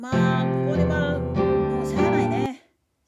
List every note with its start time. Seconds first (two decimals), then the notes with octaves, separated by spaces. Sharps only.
0.12 C3 F3 A3 C4 G4
0.74 E2 C3 F3
1.34 D2 D3 G3 C4 G4
1.96 A#2 G3 D4 G4